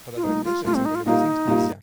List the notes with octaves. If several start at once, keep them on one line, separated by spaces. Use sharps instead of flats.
F4
C2 A#2 A3 D#4
F4
C2 A#2 A3 F4
C4
D#4
F4
A#2 G3 A#3 D#4 F4
A#2 G3 A#3 F4